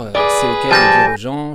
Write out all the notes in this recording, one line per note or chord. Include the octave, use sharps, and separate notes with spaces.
G#4 B4 D5
F3 G3 G#5 A5 G6 A#6